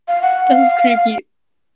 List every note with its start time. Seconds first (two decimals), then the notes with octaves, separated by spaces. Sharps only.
0.08 F5
0.22 F#5
0.52 F5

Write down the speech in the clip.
das ist creepy.